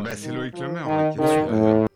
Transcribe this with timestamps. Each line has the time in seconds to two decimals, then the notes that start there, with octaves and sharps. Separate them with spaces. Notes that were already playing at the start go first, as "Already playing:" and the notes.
0.21 D#3
0.54 F3
0.86 D#3
1.18 D#3
1.50 A2